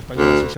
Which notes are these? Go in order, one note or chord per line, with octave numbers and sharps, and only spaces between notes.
D2